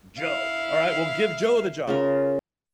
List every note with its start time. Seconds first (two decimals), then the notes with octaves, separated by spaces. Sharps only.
0.18 E4 F5
1.87 C#3 F4 A#4